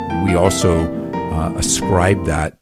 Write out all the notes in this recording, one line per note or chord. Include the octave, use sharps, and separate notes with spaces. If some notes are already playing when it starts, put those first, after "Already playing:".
Already playing: F2 A#3 A5
E3 G5
C3 F5
F2 E5
A#3 D5
E3 D5
C3
F2 A#4
A#3
E3
C3
G2 A#4
E4
C4